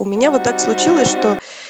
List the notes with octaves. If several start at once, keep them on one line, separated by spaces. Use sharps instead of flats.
G3 C4 D#4 F#4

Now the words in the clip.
У меня вот так случилось, что